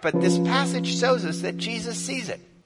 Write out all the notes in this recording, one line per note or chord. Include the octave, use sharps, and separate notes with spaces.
F3 C#4 F4 B4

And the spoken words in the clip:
But this passage shows us that Jesus sees it.